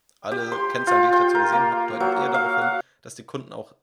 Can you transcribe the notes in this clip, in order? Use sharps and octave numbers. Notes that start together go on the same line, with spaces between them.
G4
C6
F4
G5
A#4
A#3
F#3
F5
F#5